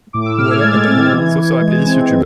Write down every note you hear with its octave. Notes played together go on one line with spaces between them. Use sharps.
A2 D6
E6
A2 F6
G#6
G#3 A6
G#6
A6
C4 G#6
A6
E3 G#6
E3
G#3 G#6
C4